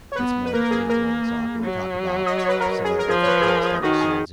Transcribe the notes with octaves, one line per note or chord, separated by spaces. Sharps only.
C#5
B3 B4
B4
A#3 A#4
A#4
G#4
A#3 A#4
F#3
D#5
C#5
B4
A#4
G#4
A#4
F3 G#4
C#5
B4
G#4
A#4
G#4
D#3 F#4
G#4